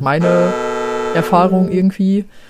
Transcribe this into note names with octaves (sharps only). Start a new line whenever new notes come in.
B2 A4 A#4 D#5
G3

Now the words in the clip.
meine Erfahrung irgendwie.